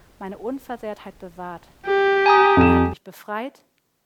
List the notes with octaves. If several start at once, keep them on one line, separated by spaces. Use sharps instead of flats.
G4
G#5 A#5 D#6
F2 E7